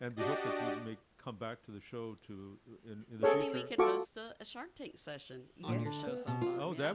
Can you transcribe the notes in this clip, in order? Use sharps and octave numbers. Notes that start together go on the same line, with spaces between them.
D4 F#4 G4 D5 D#5
G#4 A4 C#5
F4 F#4 A4 C#6 D6
A#2
D3
B3
B2
F4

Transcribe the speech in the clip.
And we hope that you may come back to the show to in, in the Maybe future. we could host a, a Shark Tank session on Yes. your show sometime. Oh, yeah.